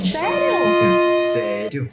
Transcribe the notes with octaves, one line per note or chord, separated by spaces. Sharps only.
F4 D#5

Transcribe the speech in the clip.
Sério? Entendeu? Sério.